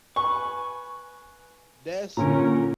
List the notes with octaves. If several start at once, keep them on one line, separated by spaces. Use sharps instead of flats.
B4 G#5 C#6
A#2 D3 C#4 A#4 A#5